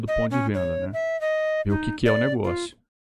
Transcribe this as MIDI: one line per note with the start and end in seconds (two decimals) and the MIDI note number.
0.08 0.25 75
0.30 0.47 61
0.54 0.85 73
0.93 1.19 76
1.21 1.61 75
1.69 1.95 63
2.05 2.33 74
2.44 2.64 65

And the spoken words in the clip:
do ponto de venda, né? Ver o que, que é o negócio.